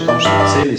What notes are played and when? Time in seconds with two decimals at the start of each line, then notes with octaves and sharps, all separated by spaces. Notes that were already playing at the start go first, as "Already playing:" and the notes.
Already playing: E3
0.08 D5
0.25 G2 E5
0.40 D5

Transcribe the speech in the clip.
том, что цели